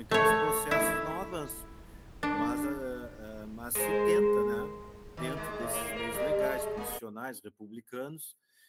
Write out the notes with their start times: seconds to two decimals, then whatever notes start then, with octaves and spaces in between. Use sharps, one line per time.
0.11 A3 C#5
0.71 E4
2.23 D4
3.75 G#3 A#4 C5
5.17 D#3
5.37 G#3
5.60 A2
5.72 A#3
5.97 A#4
6.14 G3
6.39 G#3
6.77 A#3